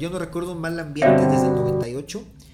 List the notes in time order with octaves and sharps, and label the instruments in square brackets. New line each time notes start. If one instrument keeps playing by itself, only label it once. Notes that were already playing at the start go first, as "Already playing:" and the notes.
[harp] G2 B2 D3 [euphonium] C4 [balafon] C#5 E5 F5